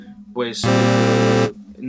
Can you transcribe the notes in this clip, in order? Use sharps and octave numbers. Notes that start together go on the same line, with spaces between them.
A#2 G3 C4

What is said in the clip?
pues, eh,